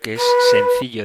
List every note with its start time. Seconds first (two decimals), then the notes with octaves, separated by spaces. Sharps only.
0.16 B4